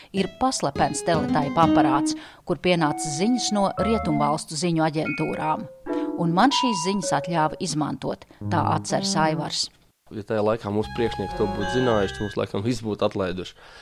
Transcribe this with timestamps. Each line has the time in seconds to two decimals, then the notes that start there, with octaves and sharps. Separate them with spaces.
0.17 E5
0.75 G#4
1.14 B3
1.28 C4
1.42 C5
1.63 D#4
2.78 E4 F#5
3.77 D#2 C#5 F5 E6
4.03 A3
5.05 F6 C#7 D#7
5.34 C5
5.86 D4 D#4 F4 G#4 B4 E5
6.51 A#5 B5 F7
7.03 C#5
8.41 G#2
8.90 G3
9.22 E3
10.84 C2 G#5
11.29 F#1 F3 F#3
11.61 G6 G#6 F#7
11.94 C2 G4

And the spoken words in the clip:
ir paslepens teletaipa aparāts, kur pienāca ziņas no rietumvalstu ziņu aģentūrām un man šīs ziņas atļāva izmantot, tā atceras Aivars. Ja tajā laikā mūsu priekšnieki to būtu zinājuši, tad mums laikam viss būtu atlaiduši.